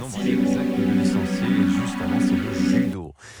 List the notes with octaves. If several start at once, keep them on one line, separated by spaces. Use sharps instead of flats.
F#3 G3 B3 C#4